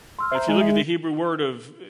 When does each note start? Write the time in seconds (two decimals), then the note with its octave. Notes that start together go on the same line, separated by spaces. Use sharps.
0.19 C6 E6 F6
0.31 C5 E5 A#5
0.49 G#3
0.61 E5